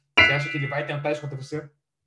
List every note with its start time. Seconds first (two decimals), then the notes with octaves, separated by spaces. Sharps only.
0.17 F#6 B6 C7 D7 E7 F7